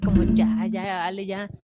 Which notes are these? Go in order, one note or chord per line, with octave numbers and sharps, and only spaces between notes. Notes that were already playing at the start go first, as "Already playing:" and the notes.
G#3
G3
E4
C4
A3